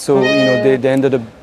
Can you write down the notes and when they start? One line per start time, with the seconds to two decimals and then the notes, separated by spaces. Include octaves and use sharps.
0.14 G3
0.22 G#3 D#5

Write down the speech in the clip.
So, you know, they, they ended up,